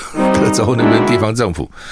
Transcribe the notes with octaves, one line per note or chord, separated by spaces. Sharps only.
D#3 G3 C4 D#4
D#3 G#3 B3 D4 E4 F#4